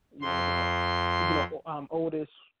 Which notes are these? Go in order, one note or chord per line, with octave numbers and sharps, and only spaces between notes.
F2 C6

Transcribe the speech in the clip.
You know, the, you know, um, Otis